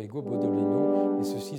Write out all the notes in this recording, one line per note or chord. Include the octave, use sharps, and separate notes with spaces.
G3 G#3 B3 D4